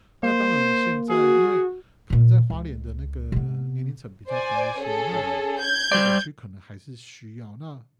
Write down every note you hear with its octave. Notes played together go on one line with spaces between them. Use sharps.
A#3 C5
F#4 G#4
A#2 C#3
C#2
C3 B3
C5 D5 G#5
C#4 G#4 A4
G6 G#6
G3 C5 D5